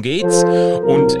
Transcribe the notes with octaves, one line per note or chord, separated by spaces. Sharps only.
F3 A4 C5
C2 F#3 C4 A#4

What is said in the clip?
geht's. Und